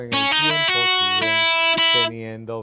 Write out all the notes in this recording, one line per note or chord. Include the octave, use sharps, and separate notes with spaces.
C#4
D#4
E4
F#4
E4
E4